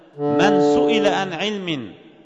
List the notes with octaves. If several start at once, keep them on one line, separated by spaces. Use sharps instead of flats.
D3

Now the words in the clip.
man suila an ilmin